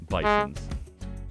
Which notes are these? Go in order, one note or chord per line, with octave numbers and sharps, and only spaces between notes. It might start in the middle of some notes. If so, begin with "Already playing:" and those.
G#3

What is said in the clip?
Bisons.